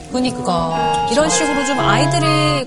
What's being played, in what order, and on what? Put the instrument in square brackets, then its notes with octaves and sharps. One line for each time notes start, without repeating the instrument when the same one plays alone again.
[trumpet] B3
[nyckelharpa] A#3 A#5 [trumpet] G#5
[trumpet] A#4 [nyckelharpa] C5 G#5
[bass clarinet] C#3 [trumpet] E4
[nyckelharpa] C#5 C6 [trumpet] D#6